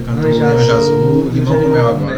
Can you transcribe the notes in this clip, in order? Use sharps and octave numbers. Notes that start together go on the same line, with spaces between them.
A#4
A#4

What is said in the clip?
Cantou Anja Anja Azul, Limão com Mel agora.